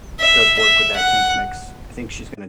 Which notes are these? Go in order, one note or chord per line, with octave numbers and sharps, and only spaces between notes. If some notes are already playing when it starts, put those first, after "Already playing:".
E5
E5
F#5